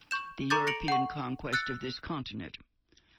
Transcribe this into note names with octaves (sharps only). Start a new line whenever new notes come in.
C#6 G6 E7
A4 A#5 C#6 D6 G6 A6
A#6 C#7 D7 F7 F#7
F#5 C#6
E6 F#6 A6 C#7